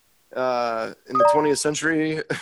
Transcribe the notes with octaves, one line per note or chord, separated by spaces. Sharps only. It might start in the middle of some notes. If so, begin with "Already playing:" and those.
D#6
D5
A#5